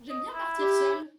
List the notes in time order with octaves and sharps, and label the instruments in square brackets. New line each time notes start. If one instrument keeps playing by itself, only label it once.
[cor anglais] D#5
E4
[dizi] G4